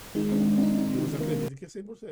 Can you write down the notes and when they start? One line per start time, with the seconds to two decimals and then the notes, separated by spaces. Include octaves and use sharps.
0.15 D#3 G#3
0.32 C4 D4
0.58 D4 D#4
0.78 D4 D#4
0.98 D#3
1.20 A#3